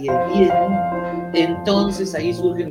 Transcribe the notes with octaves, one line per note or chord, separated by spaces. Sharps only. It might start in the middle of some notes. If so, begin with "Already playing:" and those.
F2 C5 F5
F3
F2 C5 F5
F2
F3 C5
F3
F3
F2
F3
F3
A#2
F3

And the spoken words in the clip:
y el bien, entonces ahí surgen